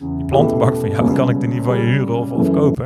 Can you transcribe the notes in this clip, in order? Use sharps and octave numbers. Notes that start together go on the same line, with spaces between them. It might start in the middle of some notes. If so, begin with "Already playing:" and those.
Already playing: E2 C#3
B2 A3 C#4 E4 G4
C#2 B2 G3 C#4
C#3 G3 C#4
F#2 E3 A3 C#4